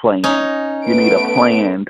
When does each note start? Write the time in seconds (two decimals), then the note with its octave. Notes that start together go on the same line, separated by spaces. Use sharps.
0.24 C#4 D#4
0.87 A3 B3 D7